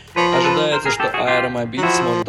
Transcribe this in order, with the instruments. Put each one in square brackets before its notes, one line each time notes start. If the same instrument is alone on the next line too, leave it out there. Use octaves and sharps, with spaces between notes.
[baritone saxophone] F3 [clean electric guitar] B4 C#5
[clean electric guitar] A#4
A4 B4
A#4 C5
G#4 A#4
G4 A4
F#4 G#4
F4 G4
[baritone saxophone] F#3
[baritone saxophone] F3 [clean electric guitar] E4 F#4